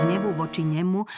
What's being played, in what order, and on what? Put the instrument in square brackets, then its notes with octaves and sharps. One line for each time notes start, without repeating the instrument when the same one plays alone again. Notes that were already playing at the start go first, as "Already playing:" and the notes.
Already playing: [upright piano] D#3 A#3 E4 C#5